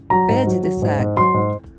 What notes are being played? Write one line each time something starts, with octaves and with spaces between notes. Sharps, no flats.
F#3 A#5
G#2
F#3
F#3
G#2
G#2
F#3 C6
G#2